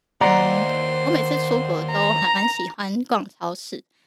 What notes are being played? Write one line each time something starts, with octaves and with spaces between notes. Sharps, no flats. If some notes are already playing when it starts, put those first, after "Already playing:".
D#2 C5 D5 F#5 A#5 C6
A#5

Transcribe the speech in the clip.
嗯，我每次出国都还蛮喜欢逛超市，